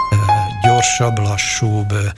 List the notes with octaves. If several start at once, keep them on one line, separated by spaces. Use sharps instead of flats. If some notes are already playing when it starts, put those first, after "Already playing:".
Already playing: C6
G#5
F#5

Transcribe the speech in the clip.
gyorsabb, lassúbb,